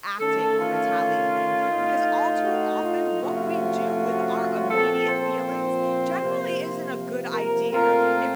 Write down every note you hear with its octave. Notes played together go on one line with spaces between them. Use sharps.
D#3 A3 C#4 A4
F4
A2 A3 D#4
F#4
F4
C3 F3 A3 C#4 F4 F#4
F#4
A#2 F3 C4 A4
C5
C3 F3 A#3
A#4
A#2 A3 C4 F4 A#4